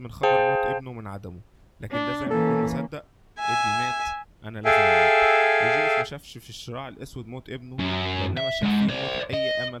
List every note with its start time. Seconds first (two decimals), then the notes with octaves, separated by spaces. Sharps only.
0.23 G#4 C5 F5 G5 A5
1.91 D4
2.30 E3 A#3 C#4 A4
3.39 E5 G#5
4.65 G#4 A4 E5 F5 G5 G#5
7.79 F#2
8.37 E5
8.63 G#3 F#5
8.89 C5 D5
9.33 D#5